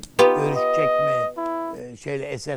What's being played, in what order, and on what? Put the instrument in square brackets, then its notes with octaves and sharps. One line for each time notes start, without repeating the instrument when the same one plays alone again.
[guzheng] B3 F4 G4 [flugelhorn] D#4
[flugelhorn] D#5
E4